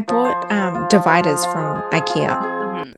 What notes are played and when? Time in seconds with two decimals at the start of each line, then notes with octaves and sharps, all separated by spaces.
0.08 F3
0.25 C5
0.42 C5
0.59 C5
0.74 F4
0.92 F3
1.08 F4
1.26 F3
1.42 F4
1.60 G#3
1.75 G#4
1.93 G#4
2.10 F4
2.26 C4
2.43 G#4
2.60 G#4